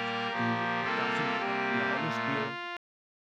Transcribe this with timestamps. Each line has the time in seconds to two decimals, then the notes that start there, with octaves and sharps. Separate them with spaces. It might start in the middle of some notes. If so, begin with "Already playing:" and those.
Already playing: A#2 G3 A#3 G4 A#4
0.31 A#2 F3 A#3 G4
0.84 C3 G3 A#3 F4 A4
1.40 C3 G3 A#3 G4
1.93 A#2 A3 F4